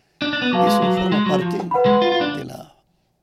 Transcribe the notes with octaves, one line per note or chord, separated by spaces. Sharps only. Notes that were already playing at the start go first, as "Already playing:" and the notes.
D4
D4
B3
F#3 B4 F5 A5 D6
G#3
F#3
F#3
G#3
F#3
F3
B4 F#5 B5
G#3
F4
F4
D4